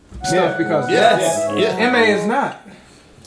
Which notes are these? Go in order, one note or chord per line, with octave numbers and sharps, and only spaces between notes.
F#3 F#5
G#2
G#2
B3
B2
B3
E3 G#5
G#2 G#5
E5
G#2 C#5
F#3 E5
G#2
F#5
G#2 C#5
G#3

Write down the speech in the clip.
stuff Yeah. because Yes. Yeah. MA is not.